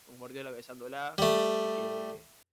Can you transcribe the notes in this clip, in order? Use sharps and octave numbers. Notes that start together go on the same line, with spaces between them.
G3 A3